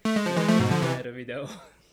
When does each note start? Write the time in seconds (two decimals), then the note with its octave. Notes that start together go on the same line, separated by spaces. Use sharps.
0.05 A3
0.16 G#3
0.26 F3
0.36 E3 G#3
0.48 F3 A3
0.59 G#2 B2
0.71 D3 F3
0.82 C3 E3